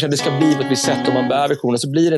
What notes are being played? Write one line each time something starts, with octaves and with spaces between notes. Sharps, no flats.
C#3 G#3 B3 D4 F#4
C#4
C#4
E2 B2 F#3 B3 C#4 E4
C#4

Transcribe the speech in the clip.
Man det ska bli på ett visst sätt och man bär visionen så blir det